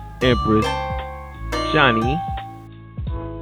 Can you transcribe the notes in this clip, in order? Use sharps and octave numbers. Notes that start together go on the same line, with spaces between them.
D5
C5 G5 A5
D#4 F4 D5
G5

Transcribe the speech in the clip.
Empress, Shani.